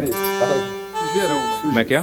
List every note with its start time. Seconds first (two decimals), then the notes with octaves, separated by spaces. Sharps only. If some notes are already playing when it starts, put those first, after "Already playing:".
0.12 G3
0.95 A4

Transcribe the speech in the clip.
Maurício, fala. Sugira uma. Como é que é?